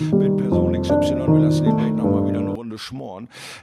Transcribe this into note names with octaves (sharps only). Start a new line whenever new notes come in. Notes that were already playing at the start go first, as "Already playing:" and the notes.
Already playing: D#3
G3
F2
D4
D#3
A3
G2